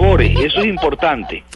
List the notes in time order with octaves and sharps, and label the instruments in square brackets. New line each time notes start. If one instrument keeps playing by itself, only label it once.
[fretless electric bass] F1